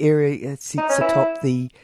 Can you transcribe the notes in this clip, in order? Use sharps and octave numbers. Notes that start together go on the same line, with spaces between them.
D#4
C#4
E4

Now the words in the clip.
area sits atop the